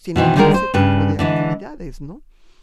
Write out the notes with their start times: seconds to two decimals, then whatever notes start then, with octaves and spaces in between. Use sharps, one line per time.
0.16 B2 D#3 E3 C4
0.36 D3 D#3 G3 G#3 G#4 A#4
0.54 C5
0.74 G2 C#3 B4
1.19 D3 E3 G#3